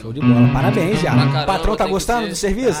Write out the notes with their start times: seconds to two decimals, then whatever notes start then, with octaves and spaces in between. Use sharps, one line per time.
0.22 B2
0.35 B2
0.46 C#3
0.60 B2
0.70 C#3
0.93 D#3
1.12 B2
1.17 C#3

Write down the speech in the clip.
Show de bola. Parabéns, Estudando já. caramba, Patrão tá que gostando ser- do serviço?